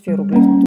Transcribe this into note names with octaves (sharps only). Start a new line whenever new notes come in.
G3
A#3 C#4